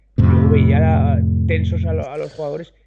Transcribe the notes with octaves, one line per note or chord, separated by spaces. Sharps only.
F2 A2 C3